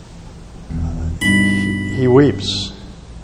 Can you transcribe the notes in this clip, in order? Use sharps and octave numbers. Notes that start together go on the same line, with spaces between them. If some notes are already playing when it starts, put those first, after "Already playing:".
D#1 E2
G2 B2 G3 D4 D#4 B5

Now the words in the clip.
He weeps.